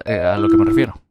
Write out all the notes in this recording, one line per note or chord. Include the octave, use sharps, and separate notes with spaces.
D#5
E4